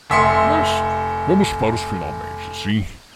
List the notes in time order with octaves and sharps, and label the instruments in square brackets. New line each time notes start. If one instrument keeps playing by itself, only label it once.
[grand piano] F1 E5 C6 C#7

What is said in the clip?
Mas vamos para os finalmente, sim?